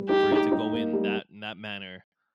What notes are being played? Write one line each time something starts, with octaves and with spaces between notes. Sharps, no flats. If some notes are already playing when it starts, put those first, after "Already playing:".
Already playing: G3
D#4 G4
D#4
D#4
A#3
G3